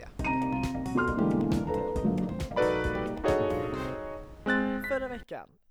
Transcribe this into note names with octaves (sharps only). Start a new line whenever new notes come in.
C3 A#5 D#7
B2 F#4 A4 C6 F6
B2 D3 E3 G#3 A#3
A4 B4 A#5
D3 F#3 A#3
D#4 F#4 A4 B4 D5 B5
D#4 F#4 G#4 A4 C#5 D#5
G#3 C4 F#6 A6
B6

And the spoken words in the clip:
ja. Förra veckan